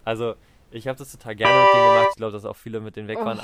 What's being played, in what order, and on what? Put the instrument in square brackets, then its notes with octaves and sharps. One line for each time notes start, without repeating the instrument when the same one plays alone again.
[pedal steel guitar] G4 [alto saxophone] D5 [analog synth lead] B5